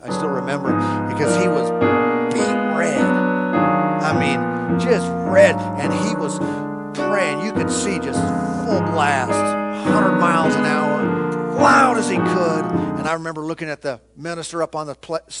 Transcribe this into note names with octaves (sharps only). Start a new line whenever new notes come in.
D3 F#3 D4 G#4 B4
G#2 F3 B3 D#4 G#4
F3 A#3 D#4 A#4 D5
B2 A#3 D4 G#4
G#3 B3 F4
F#3 B3 D4
D#3 F#3 D4 F4 G#4
A#2 F3 B3
F2 F3 A#3 F4
G#2 F#3 D4 F4
D#3 F#3 D4 G#4 B4
D3 G#3 D4
G#3 D4 F#4 D5
F2 F3 B3 D#4 A#4
F2 D3 G#3 B3 F4
G#2 F3 G#3
G#3 D#4 G#4 D5
D#3 F#3 B3 D4
D3 G#3 B3
D3 F3 A#3
B2 A#3 D4
A#2 F3 G#3 D#4 F#4
F2 D3 G#3 D#4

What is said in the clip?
I still remember him because he was beet red. I mean, just red. And he was praying. You could see just full blast, 100 miles an hour, loud as he could. And I remember looking at the minister up on the pl-